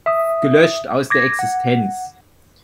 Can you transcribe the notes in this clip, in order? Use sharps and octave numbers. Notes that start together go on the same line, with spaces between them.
E5 D#6
D6 G#6 A#6
F#5